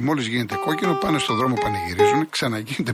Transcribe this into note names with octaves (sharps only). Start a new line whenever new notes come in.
G4
G4
D6
G#4
G#4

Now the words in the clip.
μόλις γίνεται κόκκινο πάνε στον δρόμο πανηγυρίζουν, ξαναγίνεται